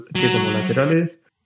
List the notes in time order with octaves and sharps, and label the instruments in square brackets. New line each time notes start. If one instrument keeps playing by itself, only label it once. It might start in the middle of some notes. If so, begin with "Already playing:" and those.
[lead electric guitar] F#3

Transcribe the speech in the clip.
que como laterales.